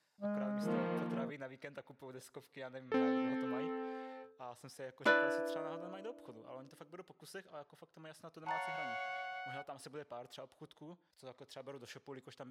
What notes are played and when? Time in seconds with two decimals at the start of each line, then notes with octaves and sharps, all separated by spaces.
0.21 G#3
0.64 D#3 F3 A#3
2.92 C4 A4
5.05 D4 E4 B4 D5
8.46 C#5 F5 F#5 A5 A#5 A6